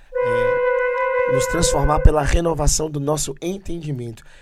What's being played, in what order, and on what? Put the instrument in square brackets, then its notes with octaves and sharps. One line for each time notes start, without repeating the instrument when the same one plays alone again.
[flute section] B4 C5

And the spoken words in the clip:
eh, nos transformar pela renovação do nosso entendimento.